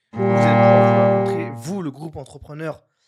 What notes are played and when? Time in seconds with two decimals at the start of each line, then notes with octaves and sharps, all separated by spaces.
0.17 A#2 G3